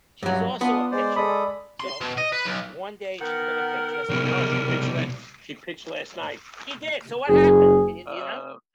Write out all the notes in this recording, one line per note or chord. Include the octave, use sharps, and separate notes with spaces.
G2 F#3
B3 D4 F4 D#6
G#3 C5 D5
G#3 A4 D5 B5 D#6
C6
B2
D#5
B4
B1
D#3 B3 A#4 F#5
C2 G#2 B2 G3
F#1 G#4